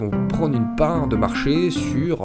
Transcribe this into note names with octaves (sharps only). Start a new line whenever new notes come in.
E1 E2 C3 G3
A3
A#3
C2 C3 C4
A#3
C4
C4
G1 F2 C3 D4